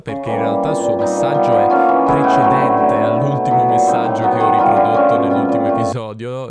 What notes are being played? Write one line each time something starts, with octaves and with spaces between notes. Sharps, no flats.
C#3
E3 G3 A#3
G3
C4 F4
A#2
G3 C4 D#4
A#2
G3 B3
F3
A#3 C#4 F4
E3
G#3 B3 E4
A2
F#3 A3 C4
D3
F#3 A3 D4
F#3
B3 D#4
B2
F#3 B3 E4
A#2
G3 C4 D#4
A2
F#3 B3
D#3
G3 C4 F4
D3
F3 A3 C#4
B2
G3 C4 F4
A#2
F3 A3